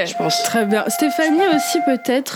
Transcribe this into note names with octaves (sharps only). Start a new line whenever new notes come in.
F5
F5
G5
F5
G5
G5
F5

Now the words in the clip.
Je pense. Très bien. Stéphanie aussi, peut-être,